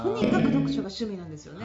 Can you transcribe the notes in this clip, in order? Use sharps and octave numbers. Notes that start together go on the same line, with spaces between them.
G#3
B3
A3
D#3
C#4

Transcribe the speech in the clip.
とにかく読書が趣味なんですよね。